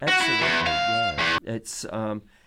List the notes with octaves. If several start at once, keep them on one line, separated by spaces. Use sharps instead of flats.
F#4
E4
E2
F5
E2